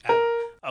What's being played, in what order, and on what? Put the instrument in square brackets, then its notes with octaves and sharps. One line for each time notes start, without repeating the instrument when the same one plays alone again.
[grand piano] A#4